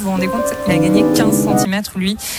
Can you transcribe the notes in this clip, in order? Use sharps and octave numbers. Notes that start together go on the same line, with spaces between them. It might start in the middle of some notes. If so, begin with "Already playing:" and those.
C#4 C5
D5
D#3 F#3 C#4 D#4 B4 F5
B3 D4 G4 G#4 B4 D5
C#3 G#3 D4 E4
B2 B3 C4 D#5 F#5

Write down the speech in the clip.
Vous vous rendez compte, il a gagné 15 cm lui.